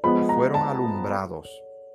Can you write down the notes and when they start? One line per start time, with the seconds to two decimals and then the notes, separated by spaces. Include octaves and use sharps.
0.04 F3 G#3 B3 B5
0.29 A#5
0.54 A5